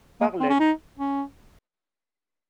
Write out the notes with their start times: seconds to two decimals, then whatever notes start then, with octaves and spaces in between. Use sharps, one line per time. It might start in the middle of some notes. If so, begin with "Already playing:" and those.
0.21 A#3
0.40 C4
0.50 C#4
0.60 D#4
0.99 C#4